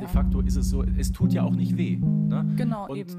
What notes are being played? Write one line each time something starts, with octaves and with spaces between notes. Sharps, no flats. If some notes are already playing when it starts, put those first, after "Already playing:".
G#1 C#2 F#3
A#2 F3 F#3 C4
D#3 G#3